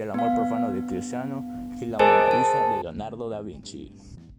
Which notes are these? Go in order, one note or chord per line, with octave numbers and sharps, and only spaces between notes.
B3 F5
G#4 A#4 C5 D#5 G#5 A5
A5